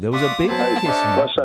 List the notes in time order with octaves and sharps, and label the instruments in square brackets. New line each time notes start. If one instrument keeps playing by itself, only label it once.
[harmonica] F#4 D5 E5 [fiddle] F5 D#6 [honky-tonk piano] C6 D6
[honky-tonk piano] F#3 B3 [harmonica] C4 E4 [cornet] C5 [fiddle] A5
[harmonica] A3 C#4 G4 [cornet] D4 [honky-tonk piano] C5 D#5 E5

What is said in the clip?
There was a big kiss mark listen.